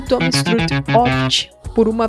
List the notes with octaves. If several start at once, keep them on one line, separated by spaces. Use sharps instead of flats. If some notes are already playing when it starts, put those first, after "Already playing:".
E3
C#3
F3
E3
C#3
C#3
C3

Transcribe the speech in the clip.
Tom Strutt opte por uma